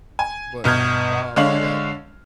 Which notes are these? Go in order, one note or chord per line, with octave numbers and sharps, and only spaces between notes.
G#5
G1 B2 F6 G6 G#6
D3 G#3 D4 C#5 F5 F#7